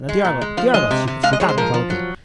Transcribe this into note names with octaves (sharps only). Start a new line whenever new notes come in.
G#3
A#2
G#3
F3 F5
G#3 D#5
C3
C3
G#3 F5
D#5
G#3 C#5
C5
F3 A#4
F3
F#3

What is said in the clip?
那第二个，第二个其实是大众消费品